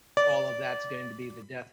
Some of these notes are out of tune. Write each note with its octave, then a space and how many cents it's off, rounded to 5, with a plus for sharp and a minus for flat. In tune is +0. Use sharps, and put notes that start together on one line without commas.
D5 -20